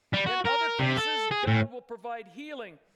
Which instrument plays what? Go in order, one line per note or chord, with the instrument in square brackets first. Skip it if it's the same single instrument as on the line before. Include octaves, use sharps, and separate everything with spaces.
[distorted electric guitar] G3
F#4
A#4
C3
A4
G#4
A2